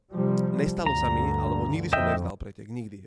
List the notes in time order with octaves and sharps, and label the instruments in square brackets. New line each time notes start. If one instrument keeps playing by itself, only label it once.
[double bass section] C3 F3 G3
[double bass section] D2 G2 D3 [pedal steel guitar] A#5
[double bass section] F2 [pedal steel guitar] D#5 E5 G5